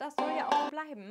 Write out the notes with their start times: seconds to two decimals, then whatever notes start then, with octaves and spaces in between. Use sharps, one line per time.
0.18 C4
0.52 D4